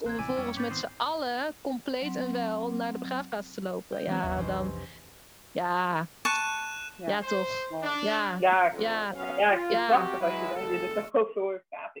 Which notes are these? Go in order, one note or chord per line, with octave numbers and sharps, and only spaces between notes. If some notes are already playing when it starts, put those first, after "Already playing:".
A1 C4 F#6 G#6
A1 C3 E3 E4 D5 G#5
F2 G3 B3 C#4 G5
G#2 B4 C#5 D6 G6 A6
D#3 B3 C4 C5
F#3 C4
D#5 G5
E3 G#3 B3 C4 D4
G1 D#2 C#4 G#4 E5
F1 B1 E3 C5
A5 C#6 F#6 D#7 E7
C5
D4
F2 G#2 D3 G#3
F#3 B3 C#4 F5
F4
C3 F#4 G4
F#3 G#3 E4 B4
F#1 G#3 A4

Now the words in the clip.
Om vervolgens met z'n allen compleet en wel naar de begraafplaats te lopen. Ja, dan. Ja. Ja, ja toch. Mooi. Ja. Ja, ja. ja, ik vind het prachtig als je, om je er zo over hoort praten.